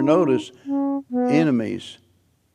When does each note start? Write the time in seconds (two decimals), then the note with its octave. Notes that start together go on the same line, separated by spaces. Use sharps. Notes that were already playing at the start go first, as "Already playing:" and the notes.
Already playing: D#4
0.66 C#4
1.11 B3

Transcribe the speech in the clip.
Notice enemies,